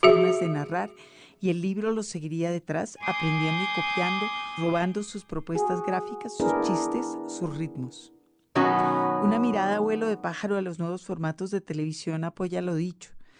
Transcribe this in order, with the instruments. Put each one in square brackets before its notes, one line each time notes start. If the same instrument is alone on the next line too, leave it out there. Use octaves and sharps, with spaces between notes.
[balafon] F#4 G#4 E5
[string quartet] G#5 C6 D6 D#6 G6
[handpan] F#4 G#4
B3 D4 E4 G#4 A#4
[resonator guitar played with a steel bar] B2 D#3 F#3 B3 C#4 F#4